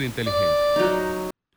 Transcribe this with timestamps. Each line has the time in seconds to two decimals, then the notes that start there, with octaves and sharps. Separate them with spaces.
0.27 D5
0.76 F#3 D#4